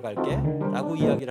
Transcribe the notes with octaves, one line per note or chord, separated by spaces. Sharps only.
C4 D#4 F4 F#4 A4
C#2
D3 D#3
G3 D4 A#4 C5
D4
A#2 D#3 F3 G#3 A3 B3